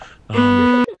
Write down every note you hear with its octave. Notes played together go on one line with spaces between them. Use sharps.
B3